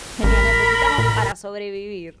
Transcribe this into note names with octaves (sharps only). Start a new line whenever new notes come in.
A1 A#4 B5
A#2